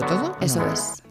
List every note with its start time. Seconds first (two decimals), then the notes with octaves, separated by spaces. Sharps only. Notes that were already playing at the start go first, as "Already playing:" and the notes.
0.01 D3 F#3 B3 F#4
0.59 G#3 B3 E4 A4